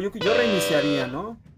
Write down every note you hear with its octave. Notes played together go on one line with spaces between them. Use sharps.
B4 D5